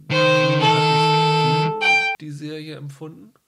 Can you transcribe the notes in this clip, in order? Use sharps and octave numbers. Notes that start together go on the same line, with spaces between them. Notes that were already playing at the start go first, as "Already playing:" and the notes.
D#3 C5
A4
G5